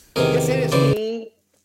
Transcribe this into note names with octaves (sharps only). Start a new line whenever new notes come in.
E2 C3 D#3 G#4 A#4
C#3 E3 C5 D5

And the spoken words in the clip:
y, hacer eso. Sí.